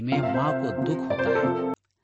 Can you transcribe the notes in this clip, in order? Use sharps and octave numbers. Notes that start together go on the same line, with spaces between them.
C3 F3 F5
E5
C5
C3 F3
D5
C5
A#4
A4
C3 F3